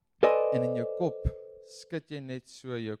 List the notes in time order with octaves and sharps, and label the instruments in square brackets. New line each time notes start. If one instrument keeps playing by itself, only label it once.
[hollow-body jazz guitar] A4 B4 C5 D5 D#5 G#5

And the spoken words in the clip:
en in jou kop skud jy net so jou